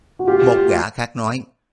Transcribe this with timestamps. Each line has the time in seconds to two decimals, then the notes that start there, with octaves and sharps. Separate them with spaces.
0.19 F#4
0.28 F4 G4
0.61 A3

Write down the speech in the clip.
Một gã khác nói,